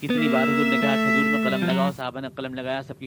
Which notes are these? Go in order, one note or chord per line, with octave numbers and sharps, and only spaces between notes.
B3
A#3 E5
A3
G3
F3
F#3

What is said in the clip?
کتنی بار حضور نے کہا، کھجور میں قلم لگاؤ، صحابہ نے قلم لگایا، سب کی